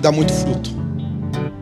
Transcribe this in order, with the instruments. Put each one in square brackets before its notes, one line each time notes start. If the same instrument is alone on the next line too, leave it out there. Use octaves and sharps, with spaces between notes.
[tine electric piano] C#2 B2 A3 E4 [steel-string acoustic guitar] D3 F#3
[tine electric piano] F#2 C#3 E3 A3
[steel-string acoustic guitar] B2 D3 [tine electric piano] F#3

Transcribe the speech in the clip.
dá muito fruto.